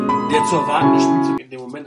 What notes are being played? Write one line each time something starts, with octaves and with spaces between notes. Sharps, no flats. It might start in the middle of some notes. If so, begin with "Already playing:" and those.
Already playing: B2 G#3 C#4 D#6
B5
A5
C#3 F#3 C#4 E4 G#5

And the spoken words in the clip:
der zu erwartende Spielzug in dem Moment.